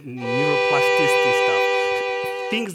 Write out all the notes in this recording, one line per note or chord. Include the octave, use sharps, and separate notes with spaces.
G4 B4